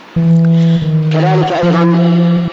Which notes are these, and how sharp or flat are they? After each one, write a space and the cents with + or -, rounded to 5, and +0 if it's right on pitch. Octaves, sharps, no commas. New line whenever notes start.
E3 +10
D#3 +5
F3 -25